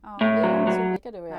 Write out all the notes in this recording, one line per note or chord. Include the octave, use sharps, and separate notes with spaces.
A2
F#3
F#3